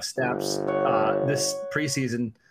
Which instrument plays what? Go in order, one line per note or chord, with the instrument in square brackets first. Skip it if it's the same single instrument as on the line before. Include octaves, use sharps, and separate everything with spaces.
[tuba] G1
[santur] C#5 F#5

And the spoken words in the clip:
snaps uh, this preseason,